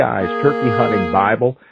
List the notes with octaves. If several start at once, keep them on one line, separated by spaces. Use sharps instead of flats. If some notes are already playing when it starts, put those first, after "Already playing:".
A#3 G#4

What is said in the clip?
Eye's Turkey Hunting Bible.